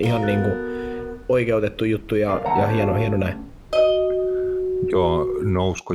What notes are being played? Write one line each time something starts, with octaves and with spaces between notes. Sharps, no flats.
F#4 A#4 F5 G7
B3 A4 F#6 A6
A#4 D5 F5
D3 A3 B3 F#5 A5 A#5
C#4 G4 B4 C5 D5
F#4 F5
F#4 D#5